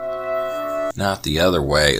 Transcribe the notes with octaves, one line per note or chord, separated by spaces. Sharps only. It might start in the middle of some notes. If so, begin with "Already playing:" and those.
Already playing: C4 F#4 E5
A3 D4 F#4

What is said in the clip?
Not the other way.